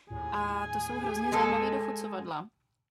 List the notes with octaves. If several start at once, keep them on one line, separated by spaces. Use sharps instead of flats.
D#2 A2 G#4 G#5
G#3 A4